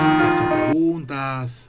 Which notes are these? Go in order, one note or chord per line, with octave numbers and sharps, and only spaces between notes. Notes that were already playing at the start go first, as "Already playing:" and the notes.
Already playing: F2 D#3 F4
F4
D#4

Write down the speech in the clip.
¿Te hacen preguntas?